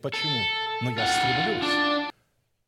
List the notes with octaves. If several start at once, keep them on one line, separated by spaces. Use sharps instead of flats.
A4
F4 F#5
D4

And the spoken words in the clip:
Почему? Но я стремлюсь.